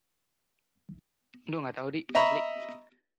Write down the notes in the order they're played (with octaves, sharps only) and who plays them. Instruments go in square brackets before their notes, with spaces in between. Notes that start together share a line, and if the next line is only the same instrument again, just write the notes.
[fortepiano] D#5 E5 A#5 B5 C#6